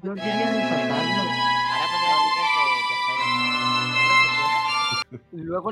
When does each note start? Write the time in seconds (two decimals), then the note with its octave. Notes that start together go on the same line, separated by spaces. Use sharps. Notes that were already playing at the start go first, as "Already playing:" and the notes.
0.19 B2 A3 C4 E5 G#5
0.93 G#5 B5
1.31 G#5 B5
1.68 A5 C6
2.43 B5 D6
3.18 B2 B3 D4 C6 E6
3.93 C6 E6
4.31 A5 C6
4.68 D6 F6